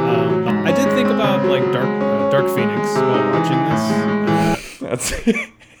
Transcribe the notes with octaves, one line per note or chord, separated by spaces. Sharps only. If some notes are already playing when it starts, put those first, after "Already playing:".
Already playing: C3 E3
F#3
F#3
G#2
C#4
G#3
C4
C#3
F#3
F#3
G#3
C#4
C#4
F#3
G#3
G#3
C3
D#4
E3
E3
A2
G#3
G#3
E3